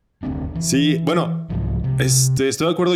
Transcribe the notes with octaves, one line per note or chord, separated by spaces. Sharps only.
F1 D2 C4 D4
E3
C2 G#2 F3
C3